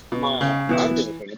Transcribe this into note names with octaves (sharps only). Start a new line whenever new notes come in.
B2
C#3
B2 E3 B3 E4